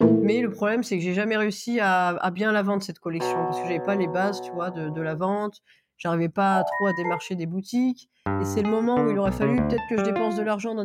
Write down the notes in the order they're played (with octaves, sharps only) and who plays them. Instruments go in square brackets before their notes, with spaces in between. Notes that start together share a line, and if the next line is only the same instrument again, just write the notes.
[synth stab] A#2 E3 A3 A#3
[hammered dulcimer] B2 F#3
[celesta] D5 E5 F#5 G#5 A5
B5 A#6
A4 B4 A5 A#5 C7
[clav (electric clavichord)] G2
G#4
D3
B1
C#3
D2
A5
G3
F4